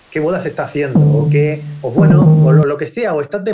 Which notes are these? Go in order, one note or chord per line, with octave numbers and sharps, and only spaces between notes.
D3
D#3
D3
D#3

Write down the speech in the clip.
qué bodas está haciendo, o qué, o bueno, o lo, que sea, o estás de